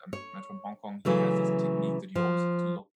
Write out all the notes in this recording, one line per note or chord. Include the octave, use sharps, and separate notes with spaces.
C#5
C#3 E3 F#3 A3
F3